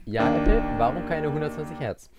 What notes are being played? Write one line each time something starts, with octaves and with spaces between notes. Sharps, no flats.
D#2 D#3 A#3 D4